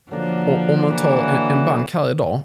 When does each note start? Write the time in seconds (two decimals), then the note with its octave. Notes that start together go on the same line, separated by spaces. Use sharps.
0.11 D3 F3 F#3 A#3 D4
0.91 E3